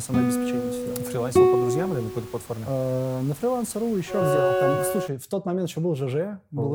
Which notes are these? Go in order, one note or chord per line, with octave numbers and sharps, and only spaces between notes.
B3
F#4
F#4 C#5